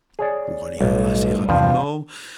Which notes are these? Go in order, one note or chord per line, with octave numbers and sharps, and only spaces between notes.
G#4 C#5 D5
B1 A2 G3
E2 G2 C3 F3 F5